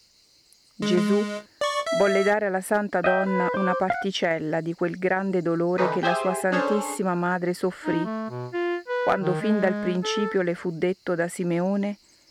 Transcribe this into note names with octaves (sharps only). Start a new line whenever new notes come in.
G#3
G#3
D5 C#6
E5
D#5 E5 G5
B4
C5 D6
F5 F#5
D3 E3 C#4 D#4 B4
G4 G#4 C5 E5 G#5
C#4 D4 G#4 A4 C5 C#5
D#4
A3
B2
F4
B4
D#3
G#3
A4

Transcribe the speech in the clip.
Gesù volle dare alla Santa Donna una particella di quel grande dolore che la sua Santissima Madre soffrì, quando fin dal principio le fu detto da Simeone